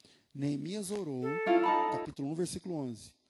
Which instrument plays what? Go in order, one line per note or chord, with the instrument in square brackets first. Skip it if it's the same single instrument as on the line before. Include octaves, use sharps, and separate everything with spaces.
[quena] A4
[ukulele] C#4 E4 F4
D#4 A5 B5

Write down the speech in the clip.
Neemias orou, capítulo 1, versículo 11.